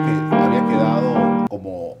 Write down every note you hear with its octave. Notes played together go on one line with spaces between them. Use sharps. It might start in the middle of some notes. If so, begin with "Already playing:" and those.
Already playing: D#3
G3 A#3
D#3
G3 A#3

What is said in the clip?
que había quedado como